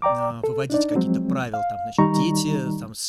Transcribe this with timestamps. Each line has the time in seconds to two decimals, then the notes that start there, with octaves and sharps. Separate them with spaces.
0.02 D5 G5 A#5 D6
0.44 A4
0.70 D4 D#4 D5
0.95 F3 F#3 G#3 C4
1.54 F5
1.98 D#3 G3 D#4 A#5 C#6